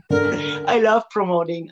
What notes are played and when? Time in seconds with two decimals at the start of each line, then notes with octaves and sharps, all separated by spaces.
0.10 D3 A#4